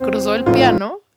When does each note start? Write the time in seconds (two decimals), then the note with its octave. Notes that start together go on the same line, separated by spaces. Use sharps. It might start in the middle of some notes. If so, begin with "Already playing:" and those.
Already playing: E2 C3 C4 C5
0.46 A1 G#2 F3 A3 C4 F4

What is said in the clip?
cruzó el piano